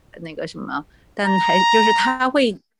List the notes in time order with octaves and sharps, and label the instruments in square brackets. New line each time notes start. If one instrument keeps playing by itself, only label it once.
[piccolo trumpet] A#5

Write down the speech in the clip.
那个什么，但还就是他会，